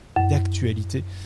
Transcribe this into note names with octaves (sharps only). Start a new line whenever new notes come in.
F#2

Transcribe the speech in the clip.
d'actualité